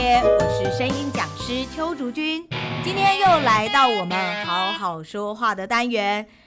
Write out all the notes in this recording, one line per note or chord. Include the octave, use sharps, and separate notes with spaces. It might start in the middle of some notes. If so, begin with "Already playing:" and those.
G#4 B4 D5 D#5
D#2 B2
C#4
B1 A3
G#4
G#3
E4